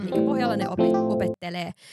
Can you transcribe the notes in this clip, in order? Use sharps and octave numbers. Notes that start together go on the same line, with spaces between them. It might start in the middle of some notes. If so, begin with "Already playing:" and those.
A2 E3 G3 C4
F4
G4
A2 F3 A3 C4
G4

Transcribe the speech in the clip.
mm. minkä pohjalla ne opet, opettelee.